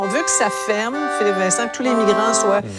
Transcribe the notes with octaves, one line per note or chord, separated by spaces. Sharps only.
G4 C5 G5
D4 G4 D5 F#5
A3 C4 G4